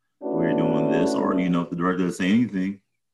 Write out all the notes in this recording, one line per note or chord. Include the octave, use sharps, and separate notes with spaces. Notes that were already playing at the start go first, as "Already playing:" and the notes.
A3 C#4 D4 E4 F#4 B4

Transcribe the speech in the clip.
the way you're doing this," or you know, if the director doesn't say anything,